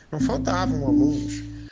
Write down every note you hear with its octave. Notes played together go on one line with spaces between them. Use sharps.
A1 A2 C4
C4
D4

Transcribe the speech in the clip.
Não faltavam alunos.